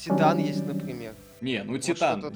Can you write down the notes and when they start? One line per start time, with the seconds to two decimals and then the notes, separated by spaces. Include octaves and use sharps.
0.10 D#3 F#3 G3 C#4 D4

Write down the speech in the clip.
Титан есть, например. Не, ну вот Титан.